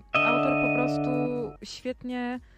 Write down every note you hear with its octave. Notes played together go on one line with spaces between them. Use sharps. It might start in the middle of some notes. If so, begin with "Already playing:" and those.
D3 D#5 E5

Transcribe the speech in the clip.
autor po prostu świetnie